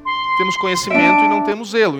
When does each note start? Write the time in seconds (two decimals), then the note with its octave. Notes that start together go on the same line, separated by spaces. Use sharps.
0.05 C6
0.90 D4 E5 D7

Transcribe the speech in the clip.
temos conhecimento e não temos zelo.